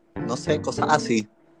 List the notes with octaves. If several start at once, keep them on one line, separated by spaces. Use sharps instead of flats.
G2
D3 F3
G2 D3 F3 A#3
A#2 G3 A3 D4
A#3
C4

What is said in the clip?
no sé, cosas así.